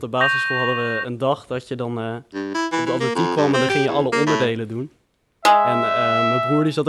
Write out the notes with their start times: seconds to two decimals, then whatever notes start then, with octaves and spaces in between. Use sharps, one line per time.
0.20 C#6 G6 A#6 F7
2.34 G2
2.54 E4
2.72 E3
2.86 E3
3.00 A#3
3.15 F2
3.37 G2
3.53 C4
3.69 G4
3.87 E2
4.12 A#3
4.26 A2
5.45 G#3 E5